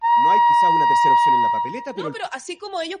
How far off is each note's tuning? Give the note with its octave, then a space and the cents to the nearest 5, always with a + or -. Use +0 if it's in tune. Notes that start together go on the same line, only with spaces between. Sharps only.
A#5 +30